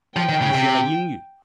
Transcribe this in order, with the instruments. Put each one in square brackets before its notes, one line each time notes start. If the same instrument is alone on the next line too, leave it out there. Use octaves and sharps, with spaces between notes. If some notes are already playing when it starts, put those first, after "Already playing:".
[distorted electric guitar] F3 [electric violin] G5
[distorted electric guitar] D#3
C#3
C3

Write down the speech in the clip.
你学了英语